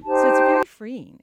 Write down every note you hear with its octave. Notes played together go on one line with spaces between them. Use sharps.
D#4 G4 C5 A5